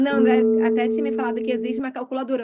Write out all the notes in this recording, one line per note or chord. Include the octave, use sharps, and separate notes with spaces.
A#3 A4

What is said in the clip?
Não, André até tinha me falado que existe uma calculadora.